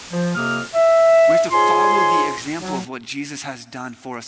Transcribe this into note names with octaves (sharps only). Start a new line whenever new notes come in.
F3
F2 C3 A#3 D#6 F6
E5
G#2 F4 G#4 C#5 G#5 C6
F#3